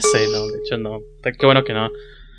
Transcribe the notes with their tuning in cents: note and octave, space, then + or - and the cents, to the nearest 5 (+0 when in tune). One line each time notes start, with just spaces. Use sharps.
G#4 +35
G#4 +15